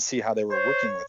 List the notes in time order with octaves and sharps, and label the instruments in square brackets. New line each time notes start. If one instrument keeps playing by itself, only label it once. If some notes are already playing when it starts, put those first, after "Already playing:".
[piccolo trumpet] C5 [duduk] C#5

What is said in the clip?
see how they were working with